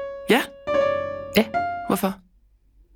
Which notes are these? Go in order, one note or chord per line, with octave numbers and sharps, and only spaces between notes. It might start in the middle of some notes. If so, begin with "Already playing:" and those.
Already playing: C#5
D5
C#5
D5
F5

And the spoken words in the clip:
Ja? Ja. Hvorfor?